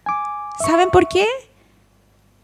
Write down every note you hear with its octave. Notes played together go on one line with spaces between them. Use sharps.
G#5 D6
E5 C#6